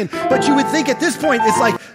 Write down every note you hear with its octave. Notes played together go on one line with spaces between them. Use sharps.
E4
F4
A2 E3 A3 G4
A4
G5
A5
C6
A#2 F3 A#3 A#5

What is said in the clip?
And, but you would think at this point, it's like,